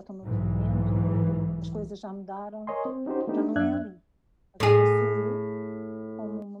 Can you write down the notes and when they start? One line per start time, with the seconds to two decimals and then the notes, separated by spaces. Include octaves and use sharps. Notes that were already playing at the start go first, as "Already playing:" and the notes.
0.24 B1 G#2 E3
2.67 A#4 C#5 D#5 G#5 C6
2.85 C4
3.06 C#4 D#4 F#4 G4 C5
3.27 A3 B3 D4 D#4 G4
3.56 F#2 D4 E5 F#6 G#6
4.60 A2 G#4